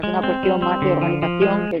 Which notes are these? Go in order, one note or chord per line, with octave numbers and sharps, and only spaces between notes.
G#3
C4
G3
C4
D3
F3
F3
G#3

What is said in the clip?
es una cuestión más de organización que